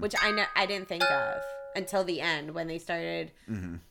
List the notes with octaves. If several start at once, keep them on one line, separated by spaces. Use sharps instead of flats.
D#6 G6 G#6 C7 C#7
C#5 G#5 F6 F#6 A6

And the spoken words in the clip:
which I know I didn't think of until the end when they started Mm-hmm.